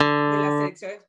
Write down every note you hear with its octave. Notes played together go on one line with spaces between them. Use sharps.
D3